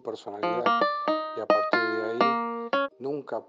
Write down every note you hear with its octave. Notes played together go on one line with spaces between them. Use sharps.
F3
A#3
D5
D#4
D#5
F4
A#3
C#4